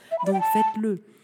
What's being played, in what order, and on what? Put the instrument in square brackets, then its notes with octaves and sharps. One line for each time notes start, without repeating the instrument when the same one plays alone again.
[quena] E5
B5
D5
G5
A5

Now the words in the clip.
Donc faites-le.